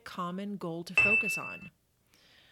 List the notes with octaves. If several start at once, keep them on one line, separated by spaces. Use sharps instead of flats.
E7